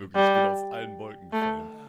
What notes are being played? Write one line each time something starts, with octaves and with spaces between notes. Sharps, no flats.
G3
A3